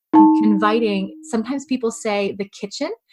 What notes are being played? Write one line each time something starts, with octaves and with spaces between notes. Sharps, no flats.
D#4 A5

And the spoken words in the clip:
inviting. Sometimes people say the kitchen